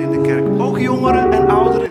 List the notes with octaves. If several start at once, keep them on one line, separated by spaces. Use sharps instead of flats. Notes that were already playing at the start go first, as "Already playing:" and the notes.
Already playing: C#3 E4
C#3
G3
B2
D2 F#4
F#4
G4
C#3
F#4
A#4